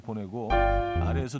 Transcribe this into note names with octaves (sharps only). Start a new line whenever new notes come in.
G1 F4 D5 G5
E2